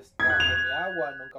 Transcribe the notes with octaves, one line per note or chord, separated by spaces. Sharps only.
G#6
F#6
F7